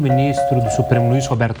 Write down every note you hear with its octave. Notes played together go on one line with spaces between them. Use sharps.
C#5 F5
C#5 F5
D#5 F#5
C#5 F5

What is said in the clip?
ministro do Supremo, Luiz Roberto